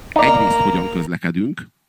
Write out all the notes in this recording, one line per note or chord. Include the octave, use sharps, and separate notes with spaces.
A#3 D#4 D5 A#5